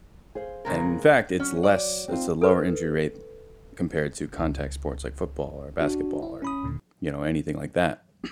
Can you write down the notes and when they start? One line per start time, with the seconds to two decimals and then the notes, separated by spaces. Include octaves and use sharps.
0.35 G#4 C5 F5
0.65 C#3 G#3 A#4
1.40 F#3 C#4
1.63 D5
2.08 C4 D#4 F4
2.42 A4 B4
4.38 C#2
5.80 D4 F#4
6.22 E4
6.42 C#4 B5 D#6
6.63 D#2 A#2 D3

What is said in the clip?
And in fact, it's less, it's a lower injury rate compared to contact sports like football or basketball or, you know, anything like that.